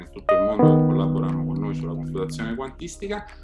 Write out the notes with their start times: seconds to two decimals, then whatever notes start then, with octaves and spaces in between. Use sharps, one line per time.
0.29 D#5
0.59 D#3 B3